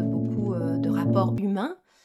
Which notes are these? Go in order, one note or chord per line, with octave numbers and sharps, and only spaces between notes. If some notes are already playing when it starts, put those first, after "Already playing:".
Already playing: A#2 A3 C#4
A#2
A#2
C#4
A3
A#2